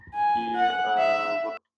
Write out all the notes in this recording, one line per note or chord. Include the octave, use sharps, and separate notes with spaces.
G#5
F#5
E5